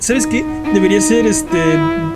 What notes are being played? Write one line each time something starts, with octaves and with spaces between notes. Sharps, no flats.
D#4
D#4
E4